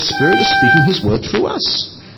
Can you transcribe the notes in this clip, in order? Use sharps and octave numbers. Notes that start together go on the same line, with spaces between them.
G5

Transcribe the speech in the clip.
Spirit is speaking His word through us.